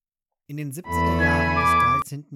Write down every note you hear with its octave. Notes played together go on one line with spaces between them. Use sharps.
E2 A3 B5
G#5
D6